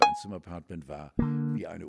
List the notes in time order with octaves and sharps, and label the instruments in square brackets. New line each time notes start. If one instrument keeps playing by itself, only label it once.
[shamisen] G#5
[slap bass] D3 A#3